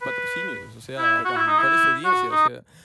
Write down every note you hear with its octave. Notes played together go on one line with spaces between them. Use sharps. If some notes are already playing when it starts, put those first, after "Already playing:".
Already playing: B4
E4
F#4
E4
D#4
E4
F#4
D#4